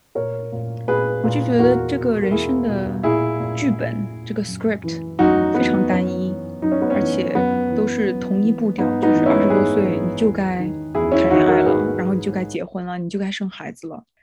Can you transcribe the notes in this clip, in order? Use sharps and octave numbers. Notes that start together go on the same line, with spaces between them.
A#2 A#4 C#5
A#2
A#2 G#4 B4
A#2
E2 F#4 A#4
B2
A#4
E2 E4 G#4
B2
A#2 E4 G#4
A#2
A#2
A#2
F#2
E3
F#2 D#4 F#4
E3 B3
F#2 C#4
E3
F#2 D#4
C#4
B3
C#4
E3
F#2 B3
E3
F#2
E3
G#2 B3 D#4
B3 D#4
E3
C#4 E4
G#2 G#4 B4
E3
E2
D#3
E2 E4 G#4
C#4 E4
D#3 D#4 F#4
F#4 A#4
G#2 G#4 B4
D#3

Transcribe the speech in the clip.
我就觉得这个人生的 剧本，这个 script 非常单一，而且都是同一步调，就是二十多岁你就该谈恋爱了，然后你就该结婚了，你就该生孩子了，